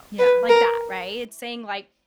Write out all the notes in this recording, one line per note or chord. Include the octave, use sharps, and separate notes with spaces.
B4
A#4